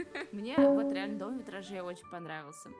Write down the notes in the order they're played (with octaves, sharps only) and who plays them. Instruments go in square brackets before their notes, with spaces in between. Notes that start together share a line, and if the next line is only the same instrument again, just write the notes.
[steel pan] C#4